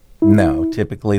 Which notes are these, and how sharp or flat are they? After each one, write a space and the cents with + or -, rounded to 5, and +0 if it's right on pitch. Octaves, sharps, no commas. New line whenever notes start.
E4 -20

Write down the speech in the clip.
No, typically